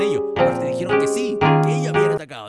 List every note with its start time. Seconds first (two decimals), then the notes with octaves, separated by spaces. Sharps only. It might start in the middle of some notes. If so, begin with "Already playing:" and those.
Already playing: G3 C#4 G#4
0.36 A#2 F3 C4
0.89 G#3 C#4 G4
1.41 D#3 A#3 C#4 F4 G#4
1.94 G#3 D#4 G4